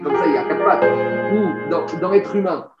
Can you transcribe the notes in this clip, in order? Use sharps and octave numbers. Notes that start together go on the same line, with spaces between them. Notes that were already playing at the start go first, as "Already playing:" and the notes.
Already playing: F3
G#4
G4 A#4
G#3
F3
A#4 D5
A#2 G#4 C5
G#3